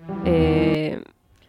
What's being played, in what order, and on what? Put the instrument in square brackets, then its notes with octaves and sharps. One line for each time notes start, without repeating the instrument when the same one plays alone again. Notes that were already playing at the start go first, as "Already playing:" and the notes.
Already playing: [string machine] E3
[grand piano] G3
[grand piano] E2 [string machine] G3
[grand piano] E2
E3